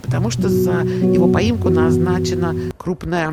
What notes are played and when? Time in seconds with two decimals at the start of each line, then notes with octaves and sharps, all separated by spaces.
0.08 B2
0.39 F#3 B3 F#4
0.70 B2
1.01 F#3 B3 F#4
1.33 F#2
1.64 E3 B3 F#4